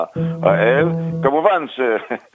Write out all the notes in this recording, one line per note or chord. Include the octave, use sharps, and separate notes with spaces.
E3
E3
E3
E3